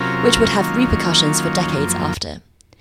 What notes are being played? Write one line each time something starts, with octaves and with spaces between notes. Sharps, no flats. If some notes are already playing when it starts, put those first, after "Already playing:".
Already playing: C3 F#3 C#4 F4 A#4
D#3 F#3 A#3 C#4 F4
F#2 F3 A#3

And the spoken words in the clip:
which would have repercussions for decades after.